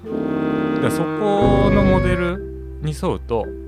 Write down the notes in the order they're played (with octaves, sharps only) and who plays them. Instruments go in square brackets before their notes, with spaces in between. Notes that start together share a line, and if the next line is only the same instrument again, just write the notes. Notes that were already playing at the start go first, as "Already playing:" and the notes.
[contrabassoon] D1 [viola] D#3
[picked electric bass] G1 B2 [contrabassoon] C#2 [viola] C#5